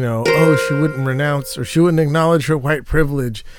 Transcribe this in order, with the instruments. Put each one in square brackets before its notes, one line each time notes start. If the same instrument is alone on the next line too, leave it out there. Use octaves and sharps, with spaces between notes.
[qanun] A#4 C5